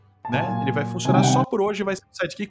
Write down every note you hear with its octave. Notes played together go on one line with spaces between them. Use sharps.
A5
A#2 F#3 G#5
C3 D#3 G3 G#5
G5
F#5